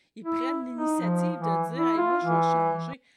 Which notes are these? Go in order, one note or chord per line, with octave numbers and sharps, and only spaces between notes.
E4
D#4
F3
E3
E4
F4
E3